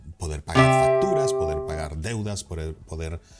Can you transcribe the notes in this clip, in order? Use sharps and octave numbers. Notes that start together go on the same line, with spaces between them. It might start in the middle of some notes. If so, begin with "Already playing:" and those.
C3 G4 E5